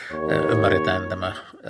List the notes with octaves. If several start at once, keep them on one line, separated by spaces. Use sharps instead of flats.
D#2 C#5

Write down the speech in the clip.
äh, ymmärretään tämä